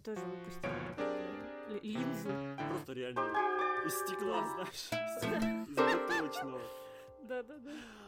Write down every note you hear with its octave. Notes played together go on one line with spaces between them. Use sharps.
F3 F#4
G1 D#2 B2 F3 C#5 D7
C4 D4 G4 G#4 A#4 D5
C3 E3
C#3 C#4
A1 D3 E4 G5
D#4 G4 C5
F#4 G4 G#5
D5 D6
E4 A#5 B5
E4
F3 A3
E4
C4 D4 G4 A4 A#4 C5